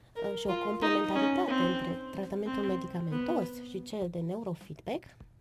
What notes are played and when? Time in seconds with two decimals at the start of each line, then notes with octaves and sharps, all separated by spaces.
0.16 A#4
0.48 F4
0.82 D#4
1.15 C#4
1.47 C4
2.46 C4
3.11 B3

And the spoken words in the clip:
și o complementaritate între tratamentul medicamentos și cel de neurofeedback